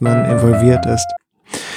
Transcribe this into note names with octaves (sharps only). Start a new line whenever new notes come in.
C#3 E5
D5
F2
E5
F2
F5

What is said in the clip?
man involviert ist.